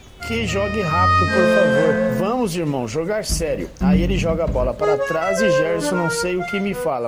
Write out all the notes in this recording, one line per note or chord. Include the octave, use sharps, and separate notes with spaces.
D#2 A2 F5
D#5
F#2 D#6
F3 A3 C5 G6
B3
G1 D#3
F#3
G1 C#3
A2 G3
F3
G1
G#4
C#5
E5
C5
G#3
D4
A#4
F5
B3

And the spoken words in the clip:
que jogue rápido, por favor. Vamos, irmão, jogar sério. Aí ele joga a bola para trás e Gerson não sei o que me fala,